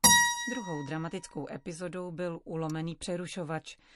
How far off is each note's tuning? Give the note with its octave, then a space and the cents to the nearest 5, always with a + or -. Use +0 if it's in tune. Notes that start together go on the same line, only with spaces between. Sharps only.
A#5 +40